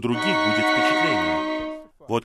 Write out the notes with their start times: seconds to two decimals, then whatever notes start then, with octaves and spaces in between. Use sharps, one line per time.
0.15 D#4 F#5 A#5 C#6 B6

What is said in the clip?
других будет впечатление. Вот